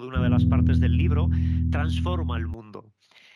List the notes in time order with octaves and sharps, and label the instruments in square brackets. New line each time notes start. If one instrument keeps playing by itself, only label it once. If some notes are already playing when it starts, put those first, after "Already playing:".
[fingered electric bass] E2 G#2 B2